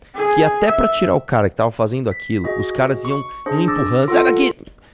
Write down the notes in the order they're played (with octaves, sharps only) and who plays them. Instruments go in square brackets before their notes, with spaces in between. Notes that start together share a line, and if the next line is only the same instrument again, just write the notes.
[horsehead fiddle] G#4
E5
[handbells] B6
F#4 G#4 D#5
C#6
D4 G#4 C5
D6 E6 A6 A#6
F4 A4 F#5